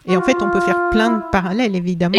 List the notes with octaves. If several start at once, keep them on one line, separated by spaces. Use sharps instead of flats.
F#4
F4
F4
E4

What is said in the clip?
Et en fait, on peut faire plein de parallèles, évidemment.